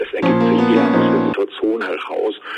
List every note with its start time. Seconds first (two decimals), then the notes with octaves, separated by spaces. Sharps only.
0.22 A#2 F3 C#4
0.40 A#3
0.58 B3
0.76 C#4
0.93 A#2 F3 D#4